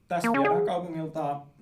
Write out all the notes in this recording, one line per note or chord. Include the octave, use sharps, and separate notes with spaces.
A#3
C#4
G#4